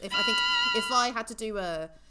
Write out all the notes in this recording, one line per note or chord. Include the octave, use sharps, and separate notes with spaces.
B5 F6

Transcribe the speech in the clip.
If I think if I had to do a